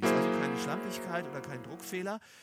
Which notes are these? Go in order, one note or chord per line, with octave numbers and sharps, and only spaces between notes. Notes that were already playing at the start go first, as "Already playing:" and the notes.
F#3 A#3 E4 G#4 C5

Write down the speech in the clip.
Ist also keine Schlampigkeit oder kein Druckfehler,